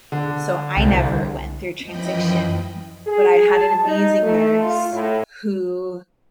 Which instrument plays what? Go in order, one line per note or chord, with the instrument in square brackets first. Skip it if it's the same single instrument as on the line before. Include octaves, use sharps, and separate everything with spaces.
[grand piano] D3
[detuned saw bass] C2
[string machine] F#2 E3 F3 D#5 G5 B5
[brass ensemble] G#4
A5
D#4
A3
F4
A2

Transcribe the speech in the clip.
so I never went through transition, but I had an amazing nurse who